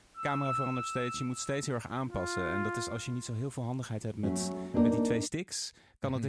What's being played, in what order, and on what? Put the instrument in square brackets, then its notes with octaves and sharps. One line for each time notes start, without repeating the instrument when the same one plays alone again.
[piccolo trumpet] E6
F4
[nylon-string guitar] F#3 A3 C#4
A#3 D4 D#4 G#4 A#4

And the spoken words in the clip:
camera verandert steeds. Je moet steeds heel erg aanpassen. En dat is als je niet zo heel veel handigheid hebt met, met die twee sticks, kan dat mhm.